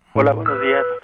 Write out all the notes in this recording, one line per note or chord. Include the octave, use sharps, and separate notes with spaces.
A2
B4 E6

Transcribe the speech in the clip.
Hola, buenos días,